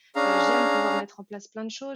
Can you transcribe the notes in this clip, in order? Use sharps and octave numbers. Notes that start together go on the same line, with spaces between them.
C#4 D4 G#4 F5 A#5